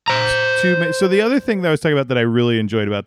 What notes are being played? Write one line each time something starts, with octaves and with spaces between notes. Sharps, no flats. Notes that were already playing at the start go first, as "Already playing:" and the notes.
C5 A#5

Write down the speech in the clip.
t- two. Ma- so the other thing that I was talking about that I really enjoyed about